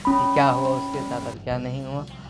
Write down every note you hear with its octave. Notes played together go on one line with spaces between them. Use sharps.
C#4 B5